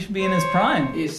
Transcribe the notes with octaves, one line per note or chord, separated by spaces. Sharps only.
C5 C#5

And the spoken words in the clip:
should be in his prime. He is